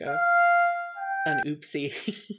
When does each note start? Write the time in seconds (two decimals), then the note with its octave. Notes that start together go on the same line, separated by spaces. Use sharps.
0.08 F5
0.98 G5